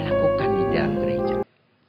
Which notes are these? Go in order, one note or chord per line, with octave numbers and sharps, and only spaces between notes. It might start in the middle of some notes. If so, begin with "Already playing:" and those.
Already playing: G#1 G#2 F3 C4 C#5
C#5
G4
A#1 A#2 F3 G#3
C5
G4
G#4